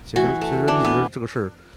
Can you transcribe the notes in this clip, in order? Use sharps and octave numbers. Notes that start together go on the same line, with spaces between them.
E3 F#4
A3
E3 D4
B3